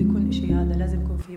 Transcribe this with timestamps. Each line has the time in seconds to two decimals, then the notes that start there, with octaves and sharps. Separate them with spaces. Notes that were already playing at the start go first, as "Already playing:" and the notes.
Already playing: D#2 C#3 F3 G#3 C4
0.50 C#2 C#3 F3